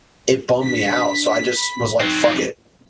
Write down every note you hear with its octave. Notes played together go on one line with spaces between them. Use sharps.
D4 B6
B5
F#3 C4 D#4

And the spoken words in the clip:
it bummed me out. So I just was like, fuck it.